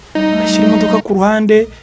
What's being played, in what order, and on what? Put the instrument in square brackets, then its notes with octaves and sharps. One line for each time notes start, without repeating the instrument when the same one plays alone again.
[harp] G3 [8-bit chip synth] D#4
[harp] A3
G3
F#3
G3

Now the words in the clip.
ugashyira imodoka ku ruhande